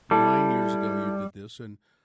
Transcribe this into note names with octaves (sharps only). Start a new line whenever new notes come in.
G3 E4 A4